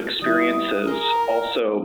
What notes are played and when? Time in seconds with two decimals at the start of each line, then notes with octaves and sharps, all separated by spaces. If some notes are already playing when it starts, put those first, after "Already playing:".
0.22 G3 E4 D#6
0.87 G#4 A#4 A#5 C6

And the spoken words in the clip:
experiences also